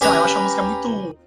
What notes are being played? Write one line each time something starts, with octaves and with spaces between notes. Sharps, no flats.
C#4 G4 B4 G#5 A#5